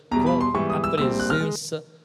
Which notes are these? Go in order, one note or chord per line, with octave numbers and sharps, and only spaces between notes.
E2 B2 G3 A#5
B5
C6
G#2 E3 G3 B3 C#6
D#6
E6
A#1 A#2 G3 C4 E6
F#6
F6
G#3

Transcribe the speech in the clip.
com a presença